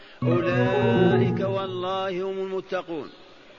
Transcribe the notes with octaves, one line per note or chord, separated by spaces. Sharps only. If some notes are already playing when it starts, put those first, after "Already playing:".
B2 C#5
D#5
C#5
B2 B4
G#4
A#2 A#4
F3 F#4
A#2 G#4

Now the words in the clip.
أولئك والله هم المتقون.